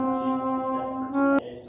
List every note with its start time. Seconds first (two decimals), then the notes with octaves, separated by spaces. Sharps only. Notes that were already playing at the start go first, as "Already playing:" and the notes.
Already playing: C4
1.08 C#4